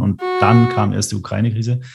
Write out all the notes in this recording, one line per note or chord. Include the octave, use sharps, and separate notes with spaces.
F#4